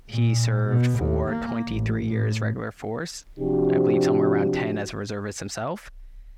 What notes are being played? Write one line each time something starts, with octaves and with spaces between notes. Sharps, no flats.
A#2
B2
D#2
A#3
A1
A2
C3 F3 D4 F#4 G4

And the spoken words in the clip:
He served for 23 years regular force, I believe somewhere around 10 as a reservist himself.